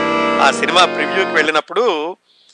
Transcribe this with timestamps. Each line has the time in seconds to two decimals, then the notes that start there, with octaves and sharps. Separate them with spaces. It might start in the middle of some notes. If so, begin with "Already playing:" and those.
Already playing: G#2 E3 G3 A#3 D4 E4
0.69 C#3 F#3 A#3 D#4 F4